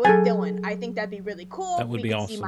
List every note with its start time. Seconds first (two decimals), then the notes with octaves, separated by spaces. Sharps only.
0.05 F#3 G#4 A4 G#5 A6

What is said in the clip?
with Dylan. I think that'd be really cool. That would we be can see awesome.